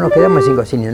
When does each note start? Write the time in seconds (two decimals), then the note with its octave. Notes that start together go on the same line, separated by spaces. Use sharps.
0.03 F4
0.11 D5
0.18 G4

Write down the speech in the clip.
nos quedamos en cinco cilindros,